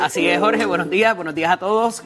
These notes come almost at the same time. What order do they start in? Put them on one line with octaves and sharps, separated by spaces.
B4 D4 A4